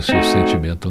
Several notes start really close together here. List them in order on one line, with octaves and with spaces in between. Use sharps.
C4 D#4 F#4 A3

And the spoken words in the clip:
o seu sentimento